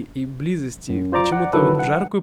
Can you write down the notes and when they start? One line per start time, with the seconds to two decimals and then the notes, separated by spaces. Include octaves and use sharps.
0.89 F#2
1.12 F4 C5 D5 A#5 D6
1.32 F#5
1.53 D3 D#3 F#3 E4 A4 B4
1.79 F#5